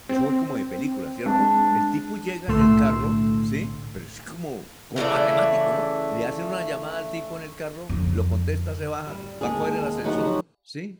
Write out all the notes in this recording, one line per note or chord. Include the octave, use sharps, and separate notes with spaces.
C4
G#3 D4
B1 A2 D3 A3 C6 E6
C#3 E3 A3 D5
F2 D3
G3
D#2 D3 G#3 G#4
F3 F#3 B3 D#4 F#4 G4